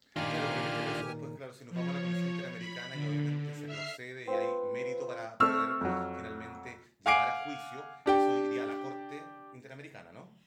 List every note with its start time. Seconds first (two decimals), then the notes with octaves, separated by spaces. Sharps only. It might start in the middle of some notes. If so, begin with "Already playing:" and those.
0.16 A#2 D#3 D4 F4 G4 G#5 F6
1.70 F3 C#5
2.58 B5
2.93 D3
3.66 E5 F6 C7
4.27 C4 F4 B4
5.40 A3 C4 C#6 E6 F6
5.81 F2 F#3
7.06 F5 F#5 G#5 D6 C7 D7
8.06 D4 G4 G5